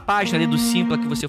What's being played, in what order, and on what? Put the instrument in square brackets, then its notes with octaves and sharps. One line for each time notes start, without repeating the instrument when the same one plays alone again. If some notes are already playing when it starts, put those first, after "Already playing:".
[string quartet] A#3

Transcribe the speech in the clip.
página ali do Simpla que você